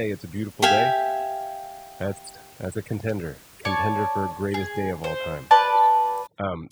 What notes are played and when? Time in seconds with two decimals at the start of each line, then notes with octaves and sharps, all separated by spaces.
0.62 G4 E5 F5 G#5
3.65 C#5 D5 A5
4.54 G#4
5.04 C5
5.51 G4 B4 D5 A5